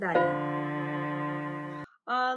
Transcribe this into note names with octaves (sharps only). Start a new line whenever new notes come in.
D3 F3 F4 C5 F5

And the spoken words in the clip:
далее? А,